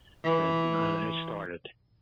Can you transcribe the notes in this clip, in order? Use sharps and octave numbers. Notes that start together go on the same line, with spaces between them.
E3